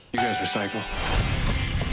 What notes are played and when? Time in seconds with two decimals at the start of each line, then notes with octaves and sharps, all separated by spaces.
0.18 G3 F#5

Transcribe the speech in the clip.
You guys recycle.